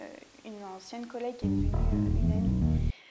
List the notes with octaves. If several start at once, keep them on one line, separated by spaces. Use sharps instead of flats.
G2
E1
D#1
G#2
D#1
E2
F#2
B1
D#2
D#1